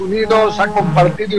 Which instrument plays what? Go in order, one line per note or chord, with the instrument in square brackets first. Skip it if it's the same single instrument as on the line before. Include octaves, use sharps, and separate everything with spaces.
[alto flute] G#3
[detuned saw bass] D#3
[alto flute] C5